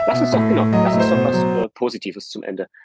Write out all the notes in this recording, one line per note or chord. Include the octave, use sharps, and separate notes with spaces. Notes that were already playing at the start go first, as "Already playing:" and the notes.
Already playing: E5
B2
A2
A2
F#3 D#5
E5
A2
C5
B2
F#3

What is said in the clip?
Lass uns doch, genau, lass uns doch mhm. was äh, Positives zum Ende